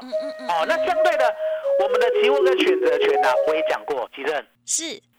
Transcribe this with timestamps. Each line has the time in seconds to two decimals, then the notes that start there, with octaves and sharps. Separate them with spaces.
0.12 D#5
1.64 C#5
1.89 B4
2.14 G#4
2.40 F#4
2.59 D#4
2.65 F#4
2.82 B4
2.98 G#4
3.14 F#5
3.24 D#5
3.35 C#5
3.44 D#5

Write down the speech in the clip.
嗯嗯嗯，哦，那相对的，我们的期货跟选择权呢、我也讲过，其实是